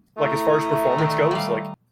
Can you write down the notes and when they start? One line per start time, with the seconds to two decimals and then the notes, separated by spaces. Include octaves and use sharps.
0.18 A3 E4 D#5 A#5
0.98 D#3 D5
1.31 G2 G3 F5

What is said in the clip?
Like as far as performance goes, like